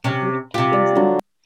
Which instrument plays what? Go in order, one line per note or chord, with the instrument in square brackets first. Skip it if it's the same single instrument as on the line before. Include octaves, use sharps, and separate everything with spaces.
[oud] C3 C#4
[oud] C3 G4 [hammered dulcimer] F4
[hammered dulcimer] D5
D3 F#3